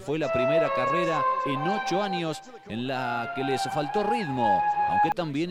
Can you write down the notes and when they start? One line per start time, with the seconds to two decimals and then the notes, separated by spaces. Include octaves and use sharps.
0.24 E5
0.68 C#5
1.14 C5
1.59 G5
2.95 F5
3.41 G5
3.86 G#5
4.32 G#5
4.77 G#5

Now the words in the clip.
fue la primera carrera en ocho años en la que les faltó ritmo, aunque también